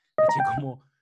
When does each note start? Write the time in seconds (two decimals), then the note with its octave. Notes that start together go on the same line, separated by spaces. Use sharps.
0.18 D#5
0.29 A#5
0.40 G5